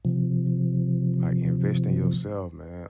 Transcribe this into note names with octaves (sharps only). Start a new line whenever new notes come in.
C3 F3